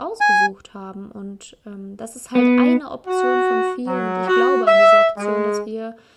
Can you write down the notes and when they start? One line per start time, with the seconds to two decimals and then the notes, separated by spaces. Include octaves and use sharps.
0.21 G#5
2.35 B3
3.06 F#4
3.86 F#3
4.27 F#4
4.66 E5
5.17 G#3